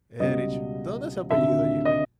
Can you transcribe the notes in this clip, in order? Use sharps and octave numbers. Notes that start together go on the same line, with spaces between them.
C#2 B2 G3 B3 D#5
D2 C3 D#3 E5
D#5